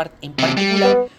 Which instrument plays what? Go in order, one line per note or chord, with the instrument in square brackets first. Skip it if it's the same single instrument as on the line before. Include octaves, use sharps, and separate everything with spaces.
[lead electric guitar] D#2 C3
G3
[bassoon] B3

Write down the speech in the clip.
en particular